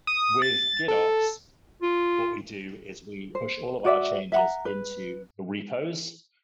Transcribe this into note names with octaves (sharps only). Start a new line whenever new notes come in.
D#6
A6
A4
F4
C5
F#4 D5 E5
E5 F#5 A#5
B4